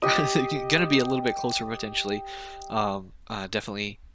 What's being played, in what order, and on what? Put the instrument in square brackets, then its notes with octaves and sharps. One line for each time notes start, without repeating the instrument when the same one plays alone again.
[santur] G4 D#5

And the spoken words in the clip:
going to be a little bit closer potentially. Um, uh, definitely,